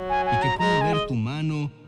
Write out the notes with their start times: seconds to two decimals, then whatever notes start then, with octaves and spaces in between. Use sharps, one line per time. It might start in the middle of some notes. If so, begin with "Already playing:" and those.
Already playing: F#3
0.10 G#5
0.26 G#5
0.42 A#5
0.59 G#3 A#5
0.81 G#5
0.93 D#5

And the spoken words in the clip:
y que pueda ver tu mano